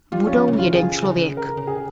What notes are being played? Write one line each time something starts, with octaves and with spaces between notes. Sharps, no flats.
G3 F4
C#4
F3
C#3
E3
F4
C#3 G#4
E3
C#3
A#4
C#3
G#4